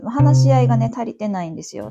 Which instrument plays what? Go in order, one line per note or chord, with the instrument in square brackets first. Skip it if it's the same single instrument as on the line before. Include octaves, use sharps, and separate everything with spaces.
[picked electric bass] C3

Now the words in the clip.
話し合いがね、足りてないんですよ。